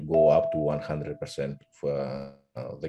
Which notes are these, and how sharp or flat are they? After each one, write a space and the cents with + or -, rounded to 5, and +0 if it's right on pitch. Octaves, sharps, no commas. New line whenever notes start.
E5 +0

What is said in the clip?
go up to 100% for the